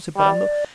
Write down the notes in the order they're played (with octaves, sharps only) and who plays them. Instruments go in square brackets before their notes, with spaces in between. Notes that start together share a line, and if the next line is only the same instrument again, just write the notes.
[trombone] G3 [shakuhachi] D5